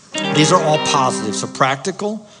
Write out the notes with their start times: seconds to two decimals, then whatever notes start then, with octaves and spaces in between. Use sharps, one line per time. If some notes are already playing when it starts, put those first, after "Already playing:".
0.15 D#3 G3 C#4 D#4
0.25 G4
0.36 G#4
0.74 G3 C4 G4 A#4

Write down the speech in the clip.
These are all positive, so practical,